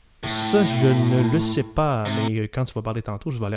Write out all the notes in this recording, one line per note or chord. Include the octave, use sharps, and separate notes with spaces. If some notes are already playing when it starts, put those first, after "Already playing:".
A2
C3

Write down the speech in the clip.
ça, je ne le sais pas, mais quand tu vas parler tantôt, je vais aller